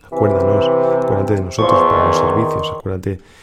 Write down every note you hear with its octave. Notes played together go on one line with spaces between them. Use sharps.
C3 E3
E2 F3 C6 C#6
D#3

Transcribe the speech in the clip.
Acuérdanos, acuérdate de nosotros para los servicios, acuérdate